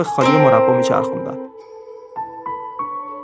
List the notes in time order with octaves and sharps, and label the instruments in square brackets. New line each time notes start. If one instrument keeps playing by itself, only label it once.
[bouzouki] C4 A#4 C5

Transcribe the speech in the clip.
خالی مربا میچرخوندن.